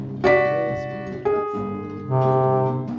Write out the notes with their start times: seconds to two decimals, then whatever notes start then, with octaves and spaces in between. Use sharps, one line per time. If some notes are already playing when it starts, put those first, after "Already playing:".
0.24 F#4 D5 B6
1.25 G#4
2.04 C3